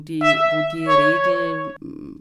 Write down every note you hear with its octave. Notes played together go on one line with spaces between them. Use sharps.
E5
C#5
C#5